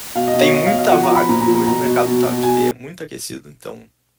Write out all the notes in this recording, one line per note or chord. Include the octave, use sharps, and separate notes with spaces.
B2 F5
D#5
B2
C#5
B2 D#5
F5
B2
F5
F3 F#5
A#5
F3
B5
A#2 A#5
A#5
F3
A#5
B2 A#5
B2
B2
B2
B2 G#5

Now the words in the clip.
tem muita vaga. Hoje o mercado tá- de TI é muito aquecido, então